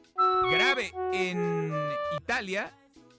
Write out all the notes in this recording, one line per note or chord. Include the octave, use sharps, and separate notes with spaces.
F#4 E6
C#6
F#4
G#4
D5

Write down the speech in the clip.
grave en Italia.